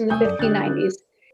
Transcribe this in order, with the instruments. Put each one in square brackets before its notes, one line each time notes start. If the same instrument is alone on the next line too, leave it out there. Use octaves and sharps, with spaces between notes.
[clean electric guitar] C2 A3 E5 [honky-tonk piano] G#5 D#6 G6
[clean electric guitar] C#2 F#2 [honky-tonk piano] A4 D5
[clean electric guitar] D3 [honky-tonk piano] G4 F#6 A6
[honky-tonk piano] D4